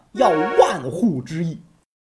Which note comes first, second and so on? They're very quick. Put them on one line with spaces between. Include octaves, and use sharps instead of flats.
F#4 C#5 A#4